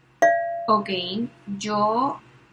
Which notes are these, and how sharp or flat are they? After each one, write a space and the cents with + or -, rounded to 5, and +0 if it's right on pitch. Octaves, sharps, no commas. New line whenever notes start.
D5 +0 F5 -40